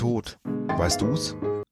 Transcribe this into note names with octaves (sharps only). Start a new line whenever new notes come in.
B2 D3 G#3
G#1 G5 C6 A6
G#2 B3 F5
D#2 G#2 B4
G#2 G#4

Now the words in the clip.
tot? Weißt du's?